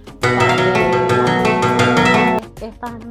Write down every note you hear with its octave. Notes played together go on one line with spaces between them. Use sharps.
B2 F#5
B2 E5
F5
F#3
A3
B2
B2
F#3
A3
B2
B2 F5
F#3
E5
A3